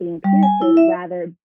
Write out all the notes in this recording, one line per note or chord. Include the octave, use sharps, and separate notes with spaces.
G3
G#5
E4
E5